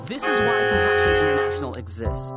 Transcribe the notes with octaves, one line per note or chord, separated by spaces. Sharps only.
C4 F#4 G#4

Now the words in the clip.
This is why Compassion International exists.